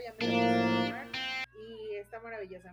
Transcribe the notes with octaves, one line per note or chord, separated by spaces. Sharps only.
A2 F3 A#3 D4
C4